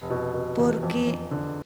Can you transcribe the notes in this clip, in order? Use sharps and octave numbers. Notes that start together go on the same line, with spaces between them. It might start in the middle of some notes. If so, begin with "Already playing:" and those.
Already playing: F1
B2
B2
E2
F2
F2
D3